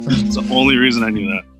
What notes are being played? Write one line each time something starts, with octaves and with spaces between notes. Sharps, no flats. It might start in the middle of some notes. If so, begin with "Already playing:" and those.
Already playing: A#2
G#3
G#3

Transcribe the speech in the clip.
It's the only reason I knew that.